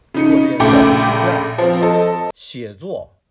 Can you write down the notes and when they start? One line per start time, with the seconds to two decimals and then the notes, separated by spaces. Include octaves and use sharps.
0.14 C#3 D#4 C#7
0.60 A#1 C#3 A3 G5 D6 G6
1.58 F3 C4
1.81 A4 D#5